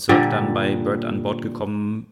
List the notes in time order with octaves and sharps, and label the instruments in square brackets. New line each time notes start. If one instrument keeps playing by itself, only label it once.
[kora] A#2 D3 G3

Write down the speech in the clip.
Cirque dann bei Bird an Bord gekommen